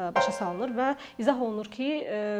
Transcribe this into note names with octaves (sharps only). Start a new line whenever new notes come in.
C5 C#5 F5 G5 A#5 C6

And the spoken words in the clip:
başa salınır və izah olunur ki,